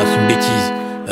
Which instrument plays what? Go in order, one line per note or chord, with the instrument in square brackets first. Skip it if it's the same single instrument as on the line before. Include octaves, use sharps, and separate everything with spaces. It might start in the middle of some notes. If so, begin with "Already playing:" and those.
Already playing: [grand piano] E3 G#3 [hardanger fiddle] B3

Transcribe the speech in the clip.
C'est une bêtise